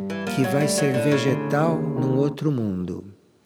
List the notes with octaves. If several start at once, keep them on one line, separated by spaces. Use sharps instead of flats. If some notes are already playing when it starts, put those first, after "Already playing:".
Already playing: G2
E3
F3 A#3
F#3
G3 A3
F#3
A2 D3
C#3
D3
D#2
D#3